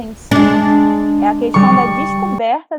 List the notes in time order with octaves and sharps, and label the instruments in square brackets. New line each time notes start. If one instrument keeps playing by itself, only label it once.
[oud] G#3 D4
[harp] G3 C#6